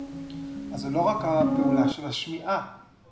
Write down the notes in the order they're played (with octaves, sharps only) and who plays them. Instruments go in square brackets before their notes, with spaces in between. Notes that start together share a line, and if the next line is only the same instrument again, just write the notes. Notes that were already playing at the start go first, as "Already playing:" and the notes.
Already playing: [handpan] C#4
E3
E3
G#3
C#3
E3
C#3
C4 C#4
C4